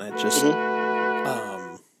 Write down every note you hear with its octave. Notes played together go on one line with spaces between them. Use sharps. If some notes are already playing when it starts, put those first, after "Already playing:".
A3 F#4 B4